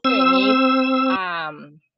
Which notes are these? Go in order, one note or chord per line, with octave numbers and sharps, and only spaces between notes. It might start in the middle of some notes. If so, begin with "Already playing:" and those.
C4 E6